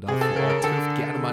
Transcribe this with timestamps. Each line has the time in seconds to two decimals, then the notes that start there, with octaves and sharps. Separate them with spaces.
0.08 C3 G#4
0.21 A4
0.36 C#3 A#4
0.50 A#4
0.64 D3 A4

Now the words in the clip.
da vor Ort trifft. Gerne mal